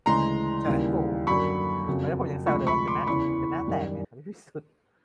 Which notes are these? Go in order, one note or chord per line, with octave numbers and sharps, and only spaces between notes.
D2 C#3 E3 G#3 A#5 C6
D#2 C#3 E3 G3
F#2 D3 F#3 B5 C#6
F2 C#3 F#3
D2 C3 F3 G#3 B5 C#6
B5 C#6
C6 D6
E2 C#3 E3 B5 C#6
F#2 D#3 G3